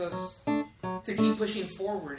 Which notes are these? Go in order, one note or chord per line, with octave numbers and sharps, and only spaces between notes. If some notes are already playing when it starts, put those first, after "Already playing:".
F#3
A3 D4
F#3
A3 D4